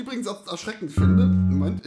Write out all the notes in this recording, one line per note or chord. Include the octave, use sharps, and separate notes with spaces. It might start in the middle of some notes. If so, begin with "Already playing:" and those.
F#2